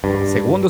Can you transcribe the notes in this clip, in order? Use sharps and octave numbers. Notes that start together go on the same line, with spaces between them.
G2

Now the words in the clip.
segundo